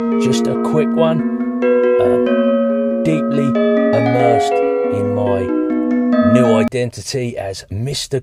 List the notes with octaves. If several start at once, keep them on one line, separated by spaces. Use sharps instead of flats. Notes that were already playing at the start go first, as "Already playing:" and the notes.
Already playing: A#3 A#4
G#4
F4
A#3
A#3
F#4
B3
B3
F#4 B4
F#4
B3
A#3 C#5
A#3
G#4
F4
A#3
A#3
G#4 D#5
C#4
C#4 G#5
F#5
G#4 F5
G#4
B4
C#4
B3
B3
F#4
D#4
B3
B3
A#3 D#5
A#3
G#5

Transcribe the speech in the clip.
Just a quick one. Um, deeply immersed in my new identity as Mr.